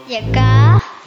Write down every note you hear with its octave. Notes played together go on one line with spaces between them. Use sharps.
A1